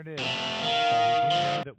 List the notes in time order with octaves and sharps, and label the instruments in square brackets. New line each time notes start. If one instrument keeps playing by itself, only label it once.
[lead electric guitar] C3 A3
[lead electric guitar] D#3 [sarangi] F5
[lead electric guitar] G#2 F3